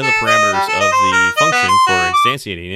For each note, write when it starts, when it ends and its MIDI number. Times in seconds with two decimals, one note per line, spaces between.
0.02 0.21 69
0.26 0.51 75
0.53 0.62 55
0.67 0.75 69
0.80 0.87 75
0.92 1.11 72
1.12 1.27 70
1.37 1.50 75
1.52 1.64 59
1.68 1.86 84
1.86 2.08 66
2.13 2.29 86